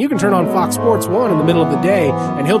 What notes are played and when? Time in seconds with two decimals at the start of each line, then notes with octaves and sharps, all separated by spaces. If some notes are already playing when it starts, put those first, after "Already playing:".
0.11 B2 C#4
0.23 F#3 B3
0.36 A3
0.43 G#3
0.49 B3
0.59 G#2
0.75 G#3 A3
0.91 A2
1.08 G#3
1.24 E2 A3
1.39 A2 B3
1.57 E3
1.72 F#3
1.89 G#2
2.04 E3 B3
2.20 F#2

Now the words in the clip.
You can turn on Fox Sports One in the middle of the day, and he'll